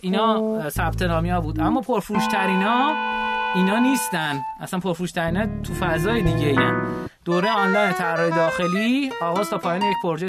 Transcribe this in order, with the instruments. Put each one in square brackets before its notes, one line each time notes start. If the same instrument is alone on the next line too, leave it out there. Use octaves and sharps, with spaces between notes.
[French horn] A3
[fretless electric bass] A1
[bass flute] D#4
[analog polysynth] A3 G5 C6 [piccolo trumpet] B4 [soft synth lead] A5
[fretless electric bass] D1 [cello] G#3
[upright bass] F1 [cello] D#3 F4
[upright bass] A#1 A#2 [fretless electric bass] E3
[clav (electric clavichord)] F#3 B3 D#4
[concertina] D5
B5
A#4
F5
F#4
A#4
D5
E4
C5
D#6
E5
[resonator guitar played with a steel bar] A#4
E4
B3
A#5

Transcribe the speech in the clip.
اینا ثبت نامیا بود. اما پرفروشترینا اینا نیستن. اصلا پرفروشترینا تو فضای دیگه این دوره آنلاین طراحی داخلی آغاز تا پایان یک پروژه